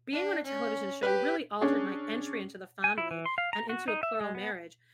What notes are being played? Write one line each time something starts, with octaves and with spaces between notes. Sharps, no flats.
D4
C#4
G4 B4
C#4 D4 G#4
G#5
E4
E3
C6
F5
A#5
F#4
D#4
E5
G#3
B3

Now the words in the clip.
Being on a television show really altered my entry into the family and into a plural marriage.